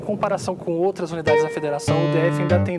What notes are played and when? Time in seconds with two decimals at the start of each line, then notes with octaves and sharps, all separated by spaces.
1.27 A#4
1.88 D3
2.49 G2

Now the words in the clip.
comparação com outras unidades da federação, o DF ainda tem